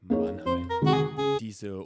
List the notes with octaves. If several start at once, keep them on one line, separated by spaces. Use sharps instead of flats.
A#3 D#4 G#4 C#5
F2 C5
A#4
C3 D#3 G#3 F#4
G#4
C#3 G#4